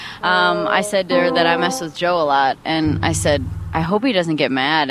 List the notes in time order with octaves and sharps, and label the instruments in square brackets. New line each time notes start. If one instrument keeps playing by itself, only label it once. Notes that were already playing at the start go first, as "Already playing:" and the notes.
[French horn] G#3
[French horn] E3 [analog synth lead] C4
[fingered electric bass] D#1 G2 D#3 E3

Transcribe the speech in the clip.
um, I said to her that I mess with Joe a lot, and I said I hope he doesn't get mad.